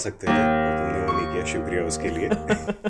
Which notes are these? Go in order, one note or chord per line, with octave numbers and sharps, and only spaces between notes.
D#2
C#6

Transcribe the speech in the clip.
सकते थे पर तुमने वो नहीं किया शुक्रिया उसके लिए